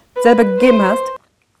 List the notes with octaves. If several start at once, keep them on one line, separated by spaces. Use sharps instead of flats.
B4
C5